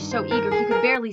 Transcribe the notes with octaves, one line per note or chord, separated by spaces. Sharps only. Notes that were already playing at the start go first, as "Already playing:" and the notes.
Already playing: G2 D#3
C5
A#4
G#4
A#4